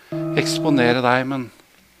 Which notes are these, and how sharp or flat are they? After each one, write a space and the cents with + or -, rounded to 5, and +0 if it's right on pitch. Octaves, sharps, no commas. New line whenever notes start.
D#3 +0 E4 +0 D#5 +0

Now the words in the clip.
eksponere deg, men